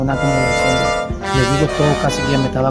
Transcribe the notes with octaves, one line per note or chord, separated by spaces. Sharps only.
A4 B4 D5 D#5 F5
G3
C2 F#4 D5 D#5
B1 G#3 B4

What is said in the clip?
una acumulación de, le digo todo casi que ya me estaba